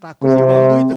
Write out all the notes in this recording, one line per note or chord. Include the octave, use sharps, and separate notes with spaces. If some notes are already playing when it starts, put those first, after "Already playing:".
C3